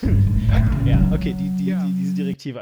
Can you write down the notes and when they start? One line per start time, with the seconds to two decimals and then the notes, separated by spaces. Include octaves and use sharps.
0.05 G2
0.27 A2
0.49 A2
0.67 D3
0.72 C#3
0.93 F#3